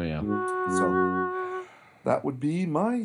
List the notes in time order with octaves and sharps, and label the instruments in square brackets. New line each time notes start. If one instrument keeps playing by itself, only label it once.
[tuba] G#2 [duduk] F#4
[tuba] F#2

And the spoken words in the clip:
yeah. So that would be my